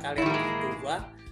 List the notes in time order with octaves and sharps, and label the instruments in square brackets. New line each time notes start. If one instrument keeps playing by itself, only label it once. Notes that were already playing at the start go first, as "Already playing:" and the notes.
[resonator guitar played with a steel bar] E4
D#3
G3
A#3
G#3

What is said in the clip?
kalian berdua